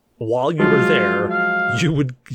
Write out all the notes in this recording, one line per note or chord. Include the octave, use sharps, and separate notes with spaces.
F3 F#3 G#3 F4
F5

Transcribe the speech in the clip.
while you were there, you would